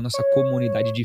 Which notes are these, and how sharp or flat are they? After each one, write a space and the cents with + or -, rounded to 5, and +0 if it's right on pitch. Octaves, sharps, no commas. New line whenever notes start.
C#5 -5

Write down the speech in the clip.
nossa comunidade de